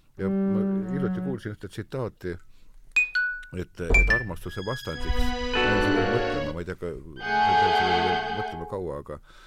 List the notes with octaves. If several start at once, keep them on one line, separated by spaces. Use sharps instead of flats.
G3
F#3
D#7
F#6
D7
A6
G#6
B3 B5
G#2 D4 F#4 A4 B4 F#6
A#3 C#5
A3 G#4 F#5 G#5 G6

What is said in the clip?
Ja ma hiljuti kuulsin ühte tsitaati, et, et armastuse vastandiks ma jäin selle üle mõtlema, ma ei tea, pean selle üle veel mõtlema kaua, aga